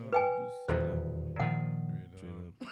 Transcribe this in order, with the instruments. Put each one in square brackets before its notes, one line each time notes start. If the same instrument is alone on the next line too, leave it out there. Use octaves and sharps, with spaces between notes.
[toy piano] B4 G5 G#5
[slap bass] D#1 E2 B2 [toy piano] C5
[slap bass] A#2 D#3 F3 [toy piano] F#5